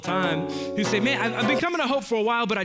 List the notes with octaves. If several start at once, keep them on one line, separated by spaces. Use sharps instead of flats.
D3 F#3
F#2
C#4
B2 G#3 A#4 E5 A5 B5
F#4
C3 G3 A3 F4 F#4 A4